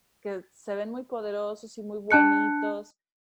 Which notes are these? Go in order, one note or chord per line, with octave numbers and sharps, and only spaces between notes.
D4 A5 F#6 C#7